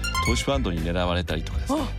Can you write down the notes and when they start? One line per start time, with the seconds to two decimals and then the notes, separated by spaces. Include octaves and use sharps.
0.04 F6
0.15 C6
0.25 C#7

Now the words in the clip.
投資ファンドに狙われたりとかですね。